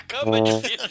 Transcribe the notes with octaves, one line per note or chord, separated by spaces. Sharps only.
A2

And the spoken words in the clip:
cama de vidro